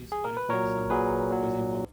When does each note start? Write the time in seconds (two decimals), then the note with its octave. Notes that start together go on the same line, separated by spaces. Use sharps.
0.12 G#4
0.25 A#4
0.37 B4
0.49 A#2 F#3 A#4 C#5
0.90 A#2 F#3 G#4 B4
1.30 A#2 F#3